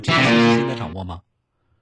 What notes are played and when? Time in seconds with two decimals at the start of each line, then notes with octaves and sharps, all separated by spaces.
0.09 E3
0.18 C3
0.26 A#2